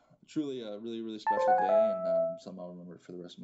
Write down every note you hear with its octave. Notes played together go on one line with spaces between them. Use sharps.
A5
C5
F#5
G#5
E5